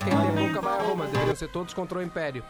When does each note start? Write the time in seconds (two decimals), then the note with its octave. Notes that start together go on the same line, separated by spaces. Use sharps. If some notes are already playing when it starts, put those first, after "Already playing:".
0.01 G2
0.11 G#2 C#4
0.36 D#4
0.63 A#3
0.80 G#3
0.98 G3
1.14 B2 G3